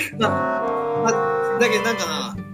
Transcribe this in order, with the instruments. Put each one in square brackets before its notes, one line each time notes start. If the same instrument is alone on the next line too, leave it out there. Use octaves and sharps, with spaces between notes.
[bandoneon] F#3 A3 F#4 [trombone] C4
[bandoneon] D3 A#3 [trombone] A#4
[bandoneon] C4 F#4
[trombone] B4 [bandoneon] D5 B5 C6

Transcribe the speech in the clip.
うん、あだけどなんかな